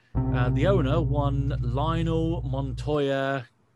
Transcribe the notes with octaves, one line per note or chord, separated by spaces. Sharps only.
A#1 C3